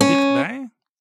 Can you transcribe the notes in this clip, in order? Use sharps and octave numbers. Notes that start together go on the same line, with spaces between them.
C#4